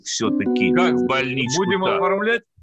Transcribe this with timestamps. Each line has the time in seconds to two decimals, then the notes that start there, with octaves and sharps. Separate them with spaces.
0.25 C4 D4
0.46 B3 F#4
1.46 A5
1.88 G4 D5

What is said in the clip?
все-таки как? в больничку? Будем оформлять?